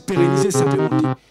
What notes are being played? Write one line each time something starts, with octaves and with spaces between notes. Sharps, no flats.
C#3 F4
G4
C3 G#4
C#3
G4
D#3
C3 D#4
C3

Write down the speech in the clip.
pérenniser et s'implémenter.